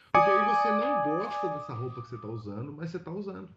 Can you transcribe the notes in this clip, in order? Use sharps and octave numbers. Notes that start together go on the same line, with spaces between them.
D5 G#5 D6 D#6 G#6 C#7